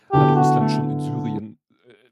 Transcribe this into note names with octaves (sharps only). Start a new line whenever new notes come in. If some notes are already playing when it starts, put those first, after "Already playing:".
D3 F#3 B3 E4 G4
F#4
A3